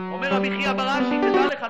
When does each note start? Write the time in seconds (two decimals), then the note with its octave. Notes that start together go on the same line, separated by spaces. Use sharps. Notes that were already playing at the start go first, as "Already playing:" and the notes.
Already playing: F#3
0.31 G3
0.66 G3
0.94 C4
1.00 B3
1.11 D4
1.22 G4
1.34 F#4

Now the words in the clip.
אומר רבי חייא בר אשי, תדע לך,